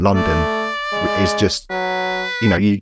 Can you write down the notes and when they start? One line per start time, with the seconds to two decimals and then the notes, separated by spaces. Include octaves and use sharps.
0.15 A3 D5
0.93 G#3
1.70 F#3 B4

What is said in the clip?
London is just, you know, you,